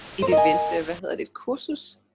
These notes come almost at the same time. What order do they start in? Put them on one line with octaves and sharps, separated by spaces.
C5 A#4 D#5 G#5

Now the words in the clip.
et event, hvad hedder det, et kursus,